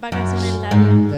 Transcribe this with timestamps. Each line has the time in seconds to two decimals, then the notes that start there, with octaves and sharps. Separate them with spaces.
0.12 F#2
0.71 G#2